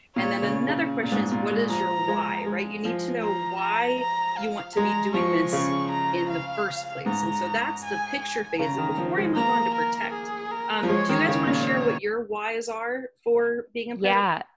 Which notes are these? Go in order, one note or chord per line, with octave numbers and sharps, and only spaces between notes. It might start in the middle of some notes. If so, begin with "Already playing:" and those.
A#2 C#5
C#3
C#3
A#2
G#2
A#2
G#3
F3 A#5
G#3
G#3
F3
A#5
A#5
A#5
F5
G#3 A#5
F3 C#6
C#3 C#6
A#5
F5
G#2 A#5
G#5
G#5
C#3 A#5
D#3
F3
G#3
A#3 A#5
A#4
G#4
A#4
F3
G#3 C#5
D#3
C#3 C#5
A#2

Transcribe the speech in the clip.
And then another question is, what is your why, right? You need to know why you want to be doing this in the first place. And so that's the picture phase. And before I move on to protect, um, do you guys want to share what your whys are for being a Yeah,